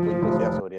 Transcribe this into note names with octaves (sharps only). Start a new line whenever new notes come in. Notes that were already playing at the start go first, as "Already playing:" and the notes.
Already playing: F3
F1